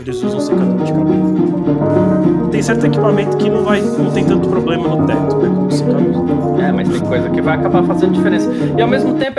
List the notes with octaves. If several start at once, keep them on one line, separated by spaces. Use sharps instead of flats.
F#4
G#3
D4
F#3
B3
D#3
D#4
F#3
D#4
F3
D4
D3
G#2
F#3
D#4
F3
A#3
D3
A#3
D3
G#4
G#3
F#4
G#3
F#4
G#3
A#3
D3
F2
F3
F#4
A#3
F4
D#3
F#2
D3
G#4
F#3
D4
D3
B3
F3
F2
D3
F4
F#3
B3
F3
G#2
F3
F2
D3
F4
F3
D#4
F#3
D#4
G#3
B3
D3
F4
G#3
D#4